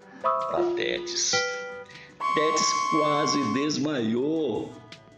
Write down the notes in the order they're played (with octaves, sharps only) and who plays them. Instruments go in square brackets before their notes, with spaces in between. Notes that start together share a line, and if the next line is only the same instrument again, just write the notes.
[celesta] C5 E5 B5 C#6 D#6 E6
F4
B4 G5 F6 B6 D7 G7
[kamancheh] C6 C#6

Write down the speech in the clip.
para Tétis. Tétis quase desmaiou.